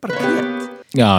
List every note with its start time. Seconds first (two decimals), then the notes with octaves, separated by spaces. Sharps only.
0.09 B4
0.13 A#3
0.16 C#5
0.20 B3
0.23 G4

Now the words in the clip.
bara kjöt. Já,